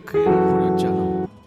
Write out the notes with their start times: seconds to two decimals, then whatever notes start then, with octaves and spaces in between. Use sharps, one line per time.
0.14 G#4
0.26 F#2 E3 F#4 A4